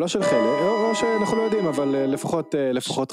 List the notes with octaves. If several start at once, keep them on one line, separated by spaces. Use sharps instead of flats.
G#3 D#4 E4 G4 D5 B5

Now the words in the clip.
לא של חלק, או, או שאנחנו לא יודעים, אבל אה, לפחות, לפחות